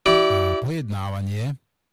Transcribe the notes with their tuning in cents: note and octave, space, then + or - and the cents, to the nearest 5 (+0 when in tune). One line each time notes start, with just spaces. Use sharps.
E4 +0 G4 -40 D5 +0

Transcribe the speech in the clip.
a, pojednávanie,